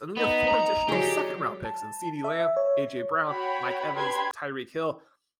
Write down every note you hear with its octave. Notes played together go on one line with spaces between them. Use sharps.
B3 D#4
A#5
F#3 G4 G#4 D5
A5
E5
C#5
F#4 C#5 G5 B5
D4 G4 B4 B5 C6 G#6